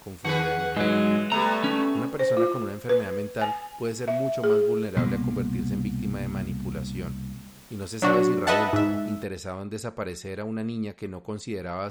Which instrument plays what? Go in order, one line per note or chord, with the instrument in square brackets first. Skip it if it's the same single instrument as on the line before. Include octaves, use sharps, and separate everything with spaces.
[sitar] D#3 G#4 B4 [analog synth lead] F#5
[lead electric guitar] G#2 F#3 [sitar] E3 [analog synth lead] G#3
[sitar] G3 B3 [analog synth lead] A3 [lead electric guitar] A#5
[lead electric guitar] C#4
[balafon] C5
F4
B4
G#5
E5
G#4
[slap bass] C2 B2 A#3
[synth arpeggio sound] F#3 D4 F#4
B4 D#5 E5 F#5 A5
G#2 E5